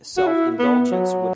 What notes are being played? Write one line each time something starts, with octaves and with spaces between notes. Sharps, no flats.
F#4
E4
B3
F#3